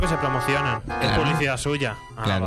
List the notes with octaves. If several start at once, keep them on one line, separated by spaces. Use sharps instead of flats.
D4 F#4 G#4 C#5
A#3 B3 F4 C5 G#5
B5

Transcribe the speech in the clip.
Que se promocionan. Es publicidad suya. Ah, Claro.